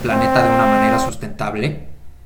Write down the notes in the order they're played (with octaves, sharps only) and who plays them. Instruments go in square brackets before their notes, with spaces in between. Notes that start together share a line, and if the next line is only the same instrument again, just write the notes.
[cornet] C4